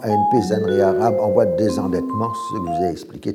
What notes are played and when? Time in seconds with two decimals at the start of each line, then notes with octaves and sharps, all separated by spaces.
0.10 G#5
0.37 F#3
0.52 A4
0.68 F#4
1.08 C5
1.69 C4
2.10 C6
2.67 F5